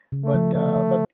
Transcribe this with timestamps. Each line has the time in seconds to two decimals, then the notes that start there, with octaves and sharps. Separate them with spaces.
0.12 C#3
0.24 A3
0.34 F3
0.55 D3 A3
0.76 F3